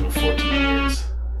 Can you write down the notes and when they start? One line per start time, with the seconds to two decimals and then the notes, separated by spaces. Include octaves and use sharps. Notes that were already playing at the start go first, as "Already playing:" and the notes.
0.16 D4
0.39 D4
0.52 C#4